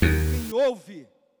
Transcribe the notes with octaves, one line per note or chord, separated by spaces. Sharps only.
D#2